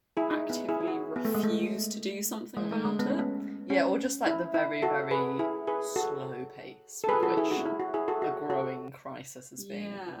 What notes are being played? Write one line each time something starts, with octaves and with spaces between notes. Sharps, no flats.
E4 G#4
D#4
B3
E4 G#4
E4
F#4
B3
A3
G#3
A3
G#3
A3
G#3
B3
C#4
B3
C#4
E4
E4
F#4 A4
G#4 B4
E4 G#4
G#4 B4
F#4 A4
A4
G#4 B4
F#4 A4
E4 G#4
F#4
E4
F#4
E4 G#4
F#4 A4
F#4
F#4 A4